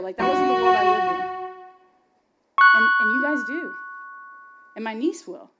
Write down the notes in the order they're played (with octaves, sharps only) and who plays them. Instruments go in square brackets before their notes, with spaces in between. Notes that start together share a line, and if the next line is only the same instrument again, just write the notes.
[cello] F#4
[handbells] C#6 F#6